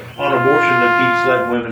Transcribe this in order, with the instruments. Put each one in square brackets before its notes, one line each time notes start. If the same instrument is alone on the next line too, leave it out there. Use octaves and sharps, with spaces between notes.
[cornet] F4